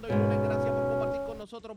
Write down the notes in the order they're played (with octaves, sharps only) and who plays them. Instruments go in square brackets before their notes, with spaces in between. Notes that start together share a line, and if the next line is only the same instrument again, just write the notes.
[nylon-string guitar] G#2 B2 [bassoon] C#4